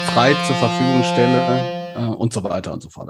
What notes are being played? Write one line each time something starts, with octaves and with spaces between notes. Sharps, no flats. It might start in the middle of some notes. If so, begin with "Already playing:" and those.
Already playing: F3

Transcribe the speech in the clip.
frei zur Verfügung stelle äh, und so weiter und so fort.